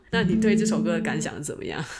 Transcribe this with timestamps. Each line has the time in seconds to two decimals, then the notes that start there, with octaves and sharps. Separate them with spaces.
0.13 F#3
0.23 E3
0.32 A3
0.42 E3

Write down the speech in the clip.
那你对这首歌的感想怎么样？